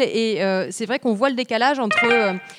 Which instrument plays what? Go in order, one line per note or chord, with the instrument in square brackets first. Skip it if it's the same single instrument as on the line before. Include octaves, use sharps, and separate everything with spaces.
[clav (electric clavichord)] D#5
F5
A#4
G5